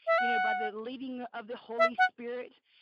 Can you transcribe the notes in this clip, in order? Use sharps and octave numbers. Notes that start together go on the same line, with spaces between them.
E5
F#5
E5
F#5